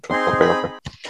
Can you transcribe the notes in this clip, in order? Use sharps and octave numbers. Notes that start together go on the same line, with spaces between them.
C4 D#4 G#4 C6
B5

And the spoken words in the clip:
Pronto, ok, ok.